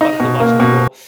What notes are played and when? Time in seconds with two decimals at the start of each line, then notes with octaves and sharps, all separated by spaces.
0.01 D#4
0.20 B2
0.40 A#3
0.60 B2